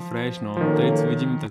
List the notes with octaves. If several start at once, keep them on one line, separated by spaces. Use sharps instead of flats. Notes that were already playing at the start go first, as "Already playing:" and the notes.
Already playing: F3
F3
A#2 D#3 F#3 A#3 C#4 A4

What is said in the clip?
fresh, no. Tady, co vidím, tak